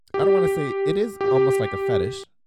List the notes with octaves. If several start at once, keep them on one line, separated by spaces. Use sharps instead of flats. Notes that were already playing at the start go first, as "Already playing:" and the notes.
G4
G4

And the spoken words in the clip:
I don't want to say it is almost like a fetish